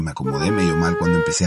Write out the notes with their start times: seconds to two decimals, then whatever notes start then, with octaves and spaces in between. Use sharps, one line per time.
0.25 A4
0.32 G#4
0.40 G4
0.47 G#4
1.03 A#4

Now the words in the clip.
me acomodé medio mal cuando empecé